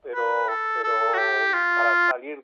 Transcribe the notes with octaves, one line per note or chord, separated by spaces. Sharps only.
B4
A4
A4
F#4
G4
F4